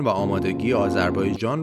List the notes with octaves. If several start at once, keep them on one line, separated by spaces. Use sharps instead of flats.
F2 C#3 A#3 C#4 F4
F2 C#3 A#3 C#4 F4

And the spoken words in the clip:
و آمادگی آذربایجان